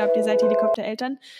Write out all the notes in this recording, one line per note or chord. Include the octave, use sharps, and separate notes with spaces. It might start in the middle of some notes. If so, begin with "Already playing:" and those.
Already playing: E4 B4 C#5
G#3
B4
A3 C5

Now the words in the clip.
habt, ihr seid Helikoptereltern.